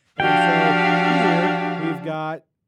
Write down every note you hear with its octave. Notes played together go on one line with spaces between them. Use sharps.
F3 D4 F#4 G4 F5 G5